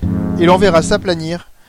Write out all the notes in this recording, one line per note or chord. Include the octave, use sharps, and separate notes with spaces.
F2 G#2